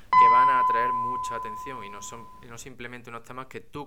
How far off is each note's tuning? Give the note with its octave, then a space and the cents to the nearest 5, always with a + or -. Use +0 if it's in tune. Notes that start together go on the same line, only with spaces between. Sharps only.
B5 +40